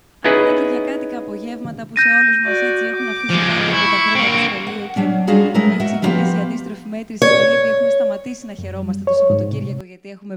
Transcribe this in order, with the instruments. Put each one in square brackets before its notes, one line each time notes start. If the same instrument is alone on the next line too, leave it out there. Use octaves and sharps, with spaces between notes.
[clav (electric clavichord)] B3 C#4 D#4 E4 G#4 B4
[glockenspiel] G6 A#6 D#7
[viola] F#4 D5
D6
[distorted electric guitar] F3 G#3
[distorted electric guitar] E4 [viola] C#6
[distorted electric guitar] A#3 C4 [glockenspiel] D7
[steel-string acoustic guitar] F#5
F#3 C#4 D4
G3 C#4 D4 F4 F#4 G#4
F#3 G#3 A3 E4 A#4
F#4 A#4 D#5 E5
F3 G3 A#3 B3 F4 G4
C#5
[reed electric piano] F#2
G3
C#5
G#2
C3